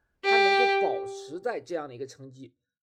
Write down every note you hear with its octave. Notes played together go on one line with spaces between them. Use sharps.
G4